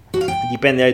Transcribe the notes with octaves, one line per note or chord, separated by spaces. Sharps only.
F#4
F5
G5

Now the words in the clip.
dipende dalle